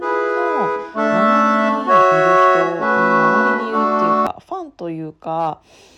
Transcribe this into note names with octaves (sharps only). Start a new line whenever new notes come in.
E4 G#4 B4
A3 D4 A4 E5
F#4 C#5 E5
A3 C#4 F#4 B4 E5
A3 D4 F#4 A4